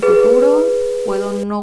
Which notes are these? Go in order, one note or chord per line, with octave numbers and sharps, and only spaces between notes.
G#4 B4